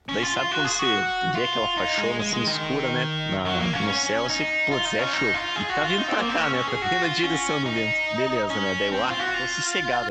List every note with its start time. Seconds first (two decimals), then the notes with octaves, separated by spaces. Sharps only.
0.09 C#4
0.23 F4
0.37 F4
0.51 F#4
0.65 G#4
0.79 F#4
1.35 F4
1.77 D#4
1.98 G#3
2.19 G#3
2.33 G#3
2.47 D#3
3.45 F#3
3.59 A#3
3.73 C#4
3.88 C#4
4.30 D#4
4.71 F4
4.85 D#4
4.99 C#4
5.13 D#4
5.34 F4
5.56 G#4
5.70 F#4
5.84 F4
5.98 D#4
6.08 C4
6.19 A#3
6.29 C4
6.40 C#4
6.54 C#4
6.68 G#4
6.82 F#4
7.02 F4
7.23 C#4
7.66 D#4
8.50 C#4
8.92 C4
9.10 F4
9.20 F#4
9.34 F4